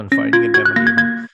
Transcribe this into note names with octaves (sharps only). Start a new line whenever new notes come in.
C#4 A#6
F4 G#6
F#4 G#6
F#6
A#3 A#6
G#6
A#3 G#6